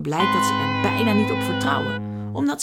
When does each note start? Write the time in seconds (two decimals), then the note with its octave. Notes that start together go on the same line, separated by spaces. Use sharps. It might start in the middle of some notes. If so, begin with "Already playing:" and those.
0.20 G#2 G#3 C4 B4 C6